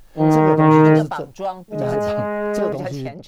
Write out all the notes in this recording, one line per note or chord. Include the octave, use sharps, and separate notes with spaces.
D#3
D#3
G#3